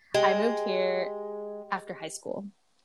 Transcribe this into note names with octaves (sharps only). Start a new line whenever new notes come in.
G#3 G4 D#5 G5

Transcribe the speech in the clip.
I moved here after high school.